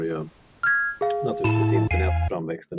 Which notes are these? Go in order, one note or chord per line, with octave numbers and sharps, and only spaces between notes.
F6 G#6
G#4 F5
A2 E4 A5
E2 F5 G#5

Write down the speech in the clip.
det ju naturligtvis internet, framväxten